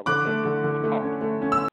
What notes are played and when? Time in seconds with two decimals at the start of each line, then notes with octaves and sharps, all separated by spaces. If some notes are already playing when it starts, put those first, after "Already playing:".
0.06 D3 D6 F#6
0.27 A3
0.46 D3
0.64 D3
0.84 A3
1.02 C#4
1.21 A3
1.42 C#4
1.52 E6